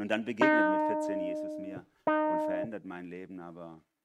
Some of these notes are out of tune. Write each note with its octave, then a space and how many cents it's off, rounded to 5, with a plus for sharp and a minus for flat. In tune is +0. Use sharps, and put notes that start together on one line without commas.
D#4 -30
D#4 -25